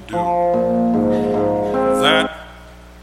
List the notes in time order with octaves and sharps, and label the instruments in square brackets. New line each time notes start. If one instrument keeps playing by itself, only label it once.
[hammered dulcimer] F3
A#2
G#2
G#2
C4